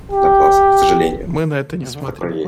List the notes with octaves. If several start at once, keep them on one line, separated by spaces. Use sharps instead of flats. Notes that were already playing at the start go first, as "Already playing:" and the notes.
G4